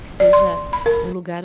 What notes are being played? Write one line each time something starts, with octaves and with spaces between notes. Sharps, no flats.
D5
C6
B5
A#4